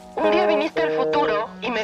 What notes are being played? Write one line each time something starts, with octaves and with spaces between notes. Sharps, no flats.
G#3
D#3